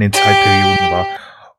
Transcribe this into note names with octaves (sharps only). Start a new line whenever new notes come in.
G4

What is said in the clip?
den Zeitperioden war.